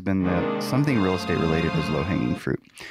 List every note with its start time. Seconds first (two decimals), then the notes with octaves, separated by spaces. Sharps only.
0.22 C3 D#3 G#3 A#3 C4 D4
0.88 F#2 A3 C5 F5 D#6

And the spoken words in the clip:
been the something real estate related as low hanging fruit.